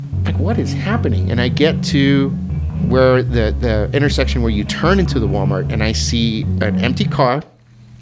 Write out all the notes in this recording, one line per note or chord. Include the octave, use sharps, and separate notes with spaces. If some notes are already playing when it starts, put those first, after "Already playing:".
Already playing: C#3
F#2 A3
G#3
F#2
A3
C#3 B3
C#4
C#3
B3
F#2 B3
F#2 G#3
C#3 F#3
E3
C#3
F#3
E2
E2
C#3
C#3
D#2 E3
D#3
D#2
F#3
B2
B2
C#2
C#2
B2
B2
C#2 G#3
C#2
C#3 A3
A3
C#3 G#3
C#2 G#3
B3
C#2
C#4
C#3 B3
C#3 A3
D#2
D#2
C#3
C#3
F#2 F#3
G#3
F#2
F#3
C#3 E3
D#3
C#3 E3
A3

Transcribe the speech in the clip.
Like what is happening? And i get to where the the intersection where you turn into the walmart and i see an empty car